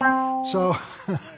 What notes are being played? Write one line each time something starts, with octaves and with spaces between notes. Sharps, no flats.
C4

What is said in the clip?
So